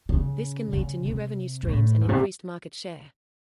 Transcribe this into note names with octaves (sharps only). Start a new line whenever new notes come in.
C#3
C#3
C3
C3
A2
G#2
C3